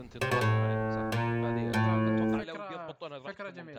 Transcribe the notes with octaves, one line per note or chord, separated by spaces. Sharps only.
C3
B2
A2
A#2
A2